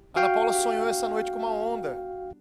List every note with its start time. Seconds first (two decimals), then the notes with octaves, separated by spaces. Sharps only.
0.16 F#4 F5 G5